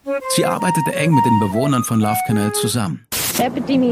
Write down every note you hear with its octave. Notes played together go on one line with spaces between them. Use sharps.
C#4
C5
A#5
C#5
A#5
E5
D#6
F#5
G#4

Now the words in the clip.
Sie arbeitete eng mit den Bewohnern von Love Canal zusammen.